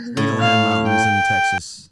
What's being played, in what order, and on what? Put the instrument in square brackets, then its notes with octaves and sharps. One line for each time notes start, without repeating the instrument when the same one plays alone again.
[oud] A2
[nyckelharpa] F5
G5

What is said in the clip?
we don't have mountains in Texas.